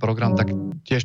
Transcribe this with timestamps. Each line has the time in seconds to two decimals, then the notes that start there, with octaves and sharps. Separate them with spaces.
0.23 G3
0.27 G2 F#3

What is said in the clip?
program, tak tiež